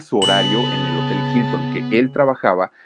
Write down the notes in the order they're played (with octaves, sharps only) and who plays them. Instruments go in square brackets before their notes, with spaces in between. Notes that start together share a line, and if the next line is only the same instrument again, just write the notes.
[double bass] C#3 [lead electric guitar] B3 [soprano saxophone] A5 [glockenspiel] F#7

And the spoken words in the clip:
su horario en el Hotel Hilton, que él trabajaba